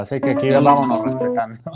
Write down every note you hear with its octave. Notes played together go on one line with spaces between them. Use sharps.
C#4
D5
D3
B5
E4
C3
B3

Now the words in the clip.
Así que aquí vámonos respetando.